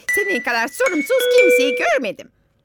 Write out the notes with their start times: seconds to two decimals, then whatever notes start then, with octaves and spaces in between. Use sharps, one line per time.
0.09 B6
0.86 C#7
1.20 B4
1.38 D7